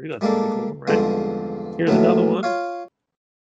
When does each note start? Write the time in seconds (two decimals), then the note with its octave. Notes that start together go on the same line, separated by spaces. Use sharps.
0.21 G3 G#3 A#3 D4 A4
0.87 E2 G2 D3 F3 G#3 C4
1.87 A#1 A2 D#3 E3 F#3 A3
2.43 F4 C#5 F5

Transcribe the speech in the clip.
That's a pretty cool one, right? Here's another one.